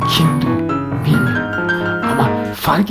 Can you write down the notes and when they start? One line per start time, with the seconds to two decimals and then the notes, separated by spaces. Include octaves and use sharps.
0.01 E1 C#6
0.24 E2
0.46 E3
0.69 C#3 E6
0.92 E1
1.14 E2 F6
1.27 G#6
1.35 G#2 G6
1.53 F6
1.58 F3
1.69 G6
1.80 G#2
1.86 F6
2.02 A#3 E6
2.25 G#2